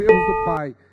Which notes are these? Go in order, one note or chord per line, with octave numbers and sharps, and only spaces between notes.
A4